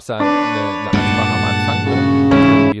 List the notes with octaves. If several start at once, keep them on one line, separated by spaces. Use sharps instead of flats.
D4 B4 C#5
G2 A#2 G#3 F#5 A5
C#3 F#4
G#2 E3 C#4 E4